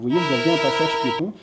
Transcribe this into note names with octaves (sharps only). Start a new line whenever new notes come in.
E4 A#4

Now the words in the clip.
voyez, vous aviez un passage piéton,